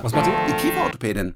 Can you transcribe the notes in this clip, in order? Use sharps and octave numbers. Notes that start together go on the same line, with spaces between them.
D3 D#3 F3 A3 C4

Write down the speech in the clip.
Was macht die? Kieferorthopädin.